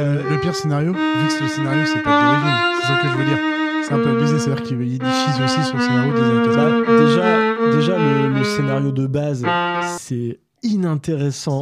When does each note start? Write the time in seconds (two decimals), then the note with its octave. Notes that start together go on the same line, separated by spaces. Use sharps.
0.21 G4
0.95 D#4
1.70 D#4
2.07 D4
2.43 F4
2.80 F4
3.16 D#4
3.90 A#3
5.01 C4
5.38 C4
5.76 B3
6.12 A#3
6.85 A#3
7.22 A3
7.59 A#3
7.96 A3
8.34 G#3
9.44 F3